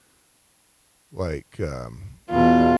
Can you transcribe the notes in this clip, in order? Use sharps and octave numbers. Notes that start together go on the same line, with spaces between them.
E2 B2 F4